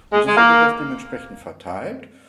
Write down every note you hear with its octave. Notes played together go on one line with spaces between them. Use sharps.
G#3
G#3
A#3